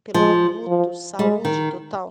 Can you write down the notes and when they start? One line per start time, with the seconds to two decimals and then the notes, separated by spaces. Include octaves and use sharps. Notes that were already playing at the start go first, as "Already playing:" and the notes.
0.14 F3 G#3
0.67 F3
1.19 G3 G#3
1.45 D#3